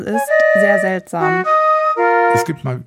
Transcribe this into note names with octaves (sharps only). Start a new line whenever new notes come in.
C#5 G#5
D5 D#5
F#4
D#5 D#6
F4 A#4 F5